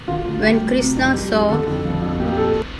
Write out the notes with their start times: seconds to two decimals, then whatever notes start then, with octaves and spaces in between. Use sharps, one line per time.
0.08 D3 F4
0.25 D2
0.43 G3 G4
0.61 D2
0.78 C3
0.97 F2
1.14 G3
1.32 F2
1.49 D3 A4
1.67 F2
1.85 F3
2.02 F2
2.20 A#2 G4
2.37 A4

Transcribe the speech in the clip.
when Krishna saw